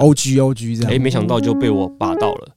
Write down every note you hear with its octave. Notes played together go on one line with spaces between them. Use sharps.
B2
F3
C#4
E4
G#4